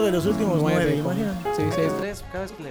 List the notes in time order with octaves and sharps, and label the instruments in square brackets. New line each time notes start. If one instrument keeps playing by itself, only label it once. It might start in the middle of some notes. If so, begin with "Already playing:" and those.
Already playing: [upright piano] E4
[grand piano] E3 A#3 C#4
[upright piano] G#4
G#4
C#5
[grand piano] C#3 G#3 D#4 F#4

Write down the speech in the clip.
de los últimos nueve, con- imagínate. Sí, Meten seis, tres cada vez que le.